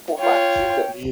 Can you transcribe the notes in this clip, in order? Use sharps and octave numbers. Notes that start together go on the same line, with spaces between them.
F4 C#5 G5